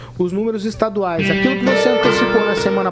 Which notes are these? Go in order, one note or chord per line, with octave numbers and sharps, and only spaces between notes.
G3
A4 A#4 D5
G3 F4 A#4
A#4